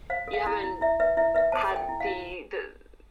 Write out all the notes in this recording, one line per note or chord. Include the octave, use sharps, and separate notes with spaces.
C5 F5
A4
F5
E4
E4
E4 E5
B4 E5
E4 E5
B4 E5
C5 A5
A4
G5
E4
F5
E4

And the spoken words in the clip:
you haven't had the, the